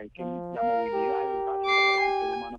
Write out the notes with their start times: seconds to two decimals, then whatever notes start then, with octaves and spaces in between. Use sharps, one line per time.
0.19 F3
0.57 A#4 F5
0.94 G4
1.65 D6 C7
2.00 G#5